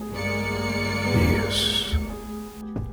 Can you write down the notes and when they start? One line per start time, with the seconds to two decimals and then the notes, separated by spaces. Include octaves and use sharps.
0.11 G1 G#3 A#3 A#4 D5 C#7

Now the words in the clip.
Isso.